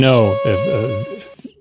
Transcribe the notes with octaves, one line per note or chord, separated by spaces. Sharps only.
C#5